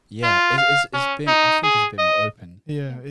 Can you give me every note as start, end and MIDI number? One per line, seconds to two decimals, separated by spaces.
0.23 0.55 65
0.57 0.82 77
0.94 1.14 61
1.27 1.58 63
1.63 1.87 68
1.98 2.25 75